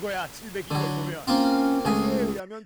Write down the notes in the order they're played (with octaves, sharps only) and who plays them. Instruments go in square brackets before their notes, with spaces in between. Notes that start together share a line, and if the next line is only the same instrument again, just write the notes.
[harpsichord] D3 F#3
[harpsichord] A#3 C4 F4 [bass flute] C#4
[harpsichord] C#2 G#4 [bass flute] A3